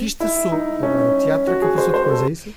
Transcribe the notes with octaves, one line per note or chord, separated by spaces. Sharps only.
E4
D#4
C#4
F#4
G#4
C5
C5
A4